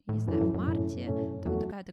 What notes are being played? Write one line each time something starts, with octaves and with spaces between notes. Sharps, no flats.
A2
F#2 E3 C#4 E4 A4
F#2
F#2
A2 A3 C#4
A2 A3 C#4
E2 F#3 A3 F#4